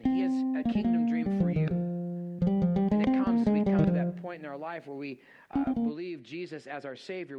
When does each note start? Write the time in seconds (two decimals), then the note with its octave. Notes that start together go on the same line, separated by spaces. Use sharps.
0.05 C4
0.65 A#3
0.75 G#3
0.84 A#3
1.26 G3
1.40 F3
1.56 D#3
1.71 F3
2.42 F3
2.47 G3
2.62 F3
2.76 G3
2.91 G#3
3.07 C4
3.27 A#3
3.47 G#3
3.66 G3
3.79 D#3
3.87 F3
5.55 C#4
5.67 C4
5.76 A#3